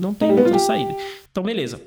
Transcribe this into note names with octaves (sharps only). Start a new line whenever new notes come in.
D#4
G3
B3
F4
G4